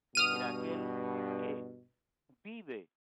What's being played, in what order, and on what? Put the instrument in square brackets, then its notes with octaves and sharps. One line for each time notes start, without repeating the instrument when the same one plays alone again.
[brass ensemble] G2 B2 [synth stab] D#6 F6 D#7